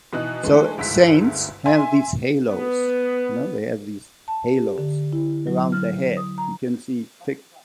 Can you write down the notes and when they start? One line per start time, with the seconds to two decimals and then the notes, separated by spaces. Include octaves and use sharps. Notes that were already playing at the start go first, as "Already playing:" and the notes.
0.13 B2 E3 D#4 F#6
0.43 E3 G#3 A3 D4
0.78 G1 D2 G#2 E4 B6
1.65 E5 G#5 C6
2.47 B3
4.28 A5
4.59 G4
4.78 D3
5.13 E4
5.47 F#3
5.72 F6
6.17 D#6
6.38 A#5